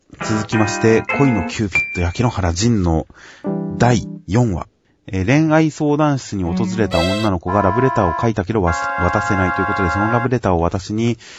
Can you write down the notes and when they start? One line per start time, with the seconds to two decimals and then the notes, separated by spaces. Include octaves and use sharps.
0.21 E3 G3 G#3
0.52 G3 D#4 F4
1.09 A#3 B3 G#4 A4 C5
1.75 D7
3.44 E3 G3 D4
6.44 F#3
6.91 C5 E5
7.47 E4 F4
8.67 C#4 C5 C#5 F5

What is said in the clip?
続きまして、恋のキューピット焼き野原仁の 第4話。え、恋愛相談室に訪れた女の子がラブレターを書いたけど渡せないということで、そのラブレターを私に、